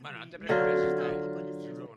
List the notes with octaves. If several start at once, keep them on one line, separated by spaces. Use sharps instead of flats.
D3 F#3 F4